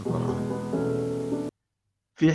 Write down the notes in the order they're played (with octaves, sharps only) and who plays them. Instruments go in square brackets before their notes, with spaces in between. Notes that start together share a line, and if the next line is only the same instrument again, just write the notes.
[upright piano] E2 B2 G#3
G#3 B3
G#3 B3
E2 B2 A3 C#4
D4